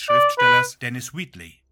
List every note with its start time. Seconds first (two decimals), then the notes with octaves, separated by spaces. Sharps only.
0.09 D5
0.39 B4